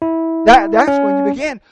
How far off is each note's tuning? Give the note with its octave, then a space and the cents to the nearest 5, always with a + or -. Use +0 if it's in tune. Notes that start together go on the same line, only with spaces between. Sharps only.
E4 -15
C#4 +20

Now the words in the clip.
That, that's when you begin.